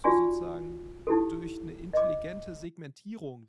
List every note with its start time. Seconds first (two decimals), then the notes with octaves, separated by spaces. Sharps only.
0.04 D#4 F4 F#4 D5 G#5 C#6
1.07 D#4 E4 G4 A4
1.93 D#5 D6